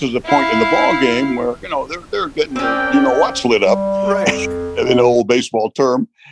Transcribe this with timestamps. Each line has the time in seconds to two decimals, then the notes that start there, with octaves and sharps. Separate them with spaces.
0.25 E4 F5
2.56 C4 C#4 A#4 D5 G5
3.65 G3
4.25 F2
4.80 B2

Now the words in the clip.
is a point in the ball game where you know they're they're getting their you know what's lit up, right? in an old baseball term,